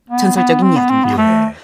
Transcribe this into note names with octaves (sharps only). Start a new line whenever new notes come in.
B3
B3
C4
B3
C4
B3
A3